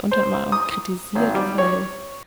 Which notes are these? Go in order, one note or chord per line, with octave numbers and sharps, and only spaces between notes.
C5
D#6
G#1
G3
C#5